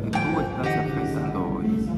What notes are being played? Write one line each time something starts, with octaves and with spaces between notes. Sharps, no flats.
G#2 F3 G5
D3 D#3 G4 D#5 F#5
C#3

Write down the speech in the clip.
que tú estás enfrentando hoy,